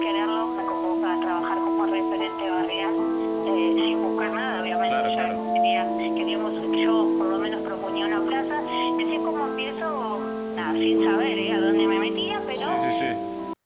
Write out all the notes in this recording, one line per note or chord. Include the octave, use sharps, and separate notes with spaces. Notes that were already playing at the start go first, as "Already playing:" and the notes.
Already playing: E4 B4 D5
B3
E4 B4 D5
B3
E4 A4 C5
B3
E4 A4 C5
E3
A3 C4 G4
E3
A3 C4 G4
A3
D4 F4
A3
D4 F4
E3
A3 C4
E3
A3 C4
B2
B3 E4 G4
B2
B3 E4 G4
A3
C4 G4
A3
C4 G4
A2
G3 C4
A2
G3 C4
G2
F3 C4 E4
G2
C4 E4